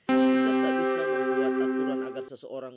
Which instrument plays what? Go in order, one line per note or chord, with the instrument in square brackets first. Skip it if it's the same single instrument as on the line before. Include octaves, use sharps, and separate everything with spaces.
[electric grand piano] C4 [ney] G4